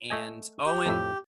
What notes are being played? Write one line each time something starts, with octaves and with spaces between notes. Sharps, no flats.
A3 D#5 G#5
G4
F2 A2 E5